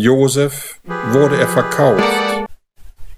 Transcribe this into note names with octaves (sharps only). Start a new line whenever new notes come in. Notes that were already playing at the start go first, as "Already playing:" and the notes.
F3 G4 G#4 B4
G#3 A#3 A4 D5 F#5